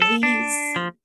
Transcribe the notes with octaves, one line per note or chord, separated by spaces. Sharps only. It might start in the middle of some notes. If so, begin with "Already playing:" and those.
A4
D4
F3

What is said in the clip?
He's